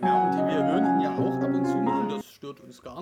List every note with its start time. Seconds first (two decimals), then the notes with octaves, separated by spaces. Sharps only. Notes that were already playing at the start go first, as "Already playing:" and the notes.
0.03 F#3 G#5
0.15 F#5
0.26 C#3
0.37 D#5
0.49 C#4 D#5
0.61 F5
0.72 C#4 F#5
0.83 G#5
0.95 F#3
1.18 C3
1.41 C#4
1.64 F4
1.86 G#3 A#5